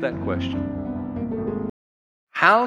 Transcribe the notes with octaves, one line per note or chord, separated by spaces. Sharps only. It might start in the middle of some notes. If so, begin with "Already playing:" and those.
Already playing: E3
F#1
C4
F2
C2 D4
C2
B3
C2
G#1 A#3
A3
G#1
G#3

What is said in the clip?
that question? How